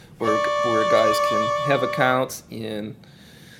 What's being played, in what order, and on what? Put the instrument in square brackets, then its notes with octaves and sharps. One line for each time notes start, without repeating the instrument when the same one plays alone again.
[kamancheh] D5 C#6